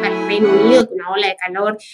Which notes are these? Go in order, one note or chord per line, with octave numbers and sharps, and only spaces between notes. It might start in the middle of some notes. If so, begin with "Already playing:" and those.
Already playing: F#3 A3 E4
G#5
E3 A3 C#4 E4 F#5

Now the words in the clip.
para el Reino Unido que una ola de calor